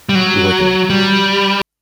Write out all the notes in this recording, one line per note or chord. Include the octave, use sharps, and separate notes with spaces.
G3
F#3
G3